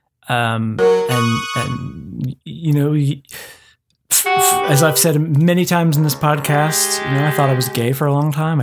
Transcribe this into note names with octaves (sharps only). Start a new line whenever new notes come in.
F#3 A#4
C#6 D#6 F#6
F#4 G4
B4
C#2
G#3 G4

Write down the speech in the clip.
um and and you know as I've said many times in this podcast, you know, I thought I was gay for a long time.